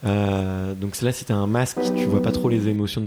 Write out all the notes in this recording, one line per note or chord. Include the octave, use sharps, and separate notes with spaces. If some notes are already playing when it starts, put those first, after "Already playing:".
F#3 B3 D#4 G4 B4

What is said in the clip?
Euh, donc c'est là, si t'as un masque, tu vois pas trop les émotions de